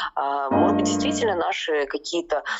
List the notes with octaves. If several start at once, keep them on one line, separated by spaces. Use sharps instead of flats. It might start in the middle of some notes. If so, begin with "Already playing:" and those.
G2 A3 A#3 F4 D#5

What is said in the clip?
А, может быть, действительно наши какие какие-то,